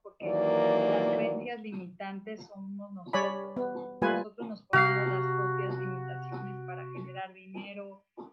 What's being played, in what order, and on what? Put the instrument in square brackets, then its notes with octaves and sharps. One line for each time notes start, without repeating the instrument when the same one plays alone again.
[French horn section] D#2 E3 F#3 A#3 D5
[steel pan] G3 C#5 D5 G#5 B5
B3
G3 A3 A#3 F4 B4 G#5
[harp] C3 F5 C7 [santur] F#4